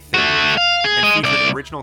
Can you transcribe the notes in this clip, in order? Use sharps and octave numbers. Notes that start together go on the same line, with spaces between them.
A3 F#4
F5
G#4
G#3 D#5
C2 D5